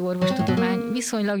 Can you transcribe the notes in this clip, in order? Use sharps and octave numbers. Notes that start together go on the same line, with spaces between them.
F#3
C4
A2
B2
A#3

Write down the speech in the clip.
orvostudomány viszonylag